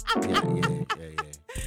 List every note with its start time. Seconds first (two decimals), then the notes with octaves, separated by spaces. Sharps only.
0.15 G3 A3 A#3 C#4 E4 F#4
0.42 C3 D#3 F3 F#3 A4